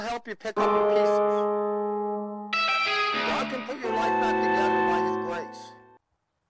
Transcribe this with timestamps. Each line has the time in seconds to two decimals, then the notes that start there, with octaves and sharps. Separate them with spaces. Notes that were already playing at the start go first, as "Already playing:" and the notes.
0.56 G#3 A4 D#5 D6
2.54 E5
2.69 G5
2.86 G#4
3.14 D2
3.84 A2 B3 F#4 C5 A5